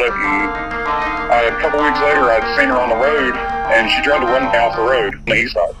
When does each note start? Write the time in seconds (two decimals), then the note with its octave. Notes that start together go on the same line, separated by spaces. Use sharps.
0.08 G3
0.24 D3 F5
0.40 A#3
0.55 D#4
0.71 A#3
0.86 D3 D#5
1.02 D#4
1.07 F5
1.17 A#3
1.27 F5
1.33 A#3
1.48 D4 G5
1.64 D4
1.69 A#5
1.79 D3
1.89 G5
1.95 D4
2.11 F3
2.26 F3
2.42 A#3
2.56 D4
2.66 A5
2.72 A2 G5
2.88 D#4 F5
3.03 A#3
3.14 G3 D#5
3.34 A#3 G5
3.50 A#3
3.65 A2
3.81 D#4
3.96 D#4
4.12 F3
4.27 C4
4.43 G2
4.59 F3
4.73 F3